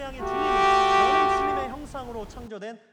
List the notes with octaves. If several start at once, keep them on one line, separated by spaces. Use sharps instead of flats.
A3 F#4 G4